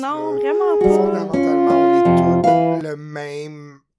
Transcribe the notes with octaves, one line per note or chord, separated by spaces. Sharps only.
G#4
G3 F#4
C#4 F4
C#4
F2 C3
E3 B4 F5